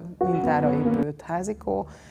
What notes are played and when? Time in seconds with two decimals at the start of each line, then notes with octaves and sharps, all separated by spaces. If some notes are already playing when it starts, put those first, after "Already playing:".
0.21 F#2 D3 F#3 C#4 F#4
0.43 B3
0.64 B3
0.85 A#3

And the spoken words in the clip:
mintára épült házikó,